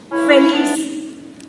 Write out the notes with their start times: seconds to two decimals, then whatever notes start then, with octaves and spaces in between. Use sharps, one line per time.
0.11 C#2 C#3 E3 C#4 E4
0.51 E2 C#3 E3 B3 D4